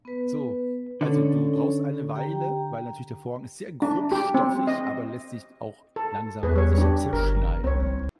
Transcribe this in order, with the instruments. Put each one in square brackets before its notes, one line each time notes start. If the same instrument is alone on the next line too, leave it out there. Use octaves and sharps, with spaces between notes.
[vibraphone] B3 B4
[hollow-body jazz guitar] D3 [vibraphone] C#4 A4 C#5
[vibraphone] G4 G5 A#5
[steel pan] D4
G4
C4
D#5
A4
[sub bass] E2 [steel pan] G#4 B4
[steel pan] G3 C#5
D4 G4
[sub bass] G1 [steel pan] A#4
[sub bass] C2 [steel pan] C4 C#5